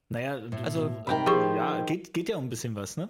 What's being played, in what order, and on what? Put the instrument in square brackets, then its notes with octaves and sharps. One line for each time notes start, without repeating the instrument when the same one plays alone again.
[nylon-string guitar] A2
[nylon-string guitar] C3 A#4 [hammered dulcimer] D#3 G5 B5
[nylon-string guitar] F3 [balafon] G4 G#4 C#6 [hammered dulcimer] C5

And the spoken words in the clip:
Naja, also du, ja, geht, geht ja um ein bisschen was, ne?